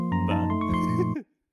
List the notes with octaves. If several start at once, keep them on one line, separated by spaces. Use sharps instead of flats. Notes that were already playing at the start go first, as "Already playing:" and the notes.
Already playing: F3 A#3 C6
F#2 A#5
D#4 A5
A3 C6
C#6
F3 C6
A#2